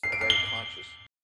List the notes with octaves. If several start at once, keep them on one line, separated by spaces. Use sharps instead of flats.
C7
D7
C7
G7